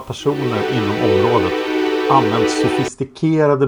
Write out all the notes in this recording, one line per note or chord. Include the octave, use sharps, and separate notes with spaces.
D#4 F#4 G4 A4 B4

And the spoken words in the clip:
personer inom området använt sofistikerade